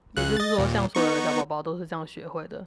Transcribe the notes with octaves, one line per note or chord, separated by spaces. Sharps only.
C#2 C#3 F#6
D#5 A6
D#2 A#2
B3 D#4 C#6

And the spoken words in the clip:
也就是说，像所有的小宝宝都是这样学会的。